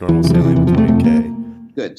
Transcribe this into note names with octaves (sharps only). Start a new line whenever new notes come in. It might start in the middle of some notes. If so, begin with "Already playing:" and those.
E2 E3
C3 E3
G3
F3
C3 E3
E2 E3
F3
C3
A3
F2 A3
A#3